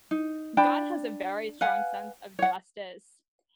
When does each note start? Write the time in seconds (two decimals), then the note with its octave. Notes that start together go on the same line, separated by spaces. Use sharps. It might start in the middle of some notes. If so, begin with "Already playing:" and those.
0.11 D#4
0.57 D4 G5 B5
1.61 B4 F5 F#5 G#5
2.39 C#5 F#5